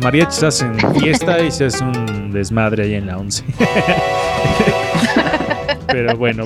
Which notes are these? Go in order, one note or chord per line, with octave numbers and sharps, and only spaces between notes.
D#5
C#4
A#3
G#4
F5
E3
C4
G4
A4
F5
F#4 G4 B4 C#5 E5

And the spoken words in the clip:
mariachis hacen fiesta y se hace un desmadre ahí en la 11. Pero bueno,